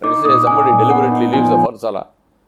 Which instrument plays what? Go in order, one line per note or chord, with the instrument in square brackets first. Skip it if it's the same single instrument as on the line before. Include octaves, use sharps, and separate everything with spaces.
[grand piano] D#4 [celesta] D6
[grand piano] A#2 [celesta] D#6
[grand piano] D#4 [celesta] G#5
[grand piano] A#2
[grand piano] B3 [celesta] F#5
[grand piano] D#4
[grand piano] F3 [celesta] G#5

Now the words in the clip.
And say somebody deliberately leaves the first salah.